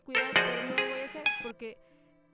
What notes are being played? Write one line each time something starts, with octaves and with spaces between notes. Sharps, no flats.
A4 A#4 C5
F3 F#4 G#4 C5 D5 D#5
G#4
G#5